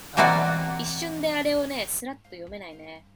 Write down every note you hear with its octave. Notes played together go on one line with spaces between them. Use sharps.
B2 E3 A#3 C4 F#4 D5